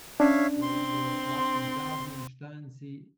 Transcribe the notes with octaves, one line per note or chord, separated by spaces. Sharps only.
C#4 D4 C#5 E5 F5
C4 C6